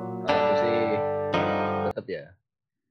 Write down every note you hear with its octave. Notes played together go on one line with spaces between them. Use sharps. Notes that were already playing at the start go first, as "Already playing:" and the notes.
Already playing: A#2 F#3
G2 D3 G3 D4
G2 D3 F3 D#4